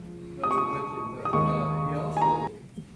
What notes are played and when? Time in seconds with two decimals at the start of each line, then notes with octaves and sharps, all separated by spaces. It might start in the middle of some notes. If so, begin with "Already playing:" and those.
Already playing: C#2 F3
0.43 D#6
0.51 C#6
0.58 D#6
1.25 D#6
1.33 D#2 D#3 G#3 C#6
2.17 G#5
2.22 A#5